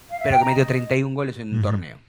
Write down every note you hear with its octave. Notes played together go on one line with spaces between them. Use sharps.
F5
E5
G5
A#5
D#5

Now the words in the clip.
pero que metió 31 goles en un torneo.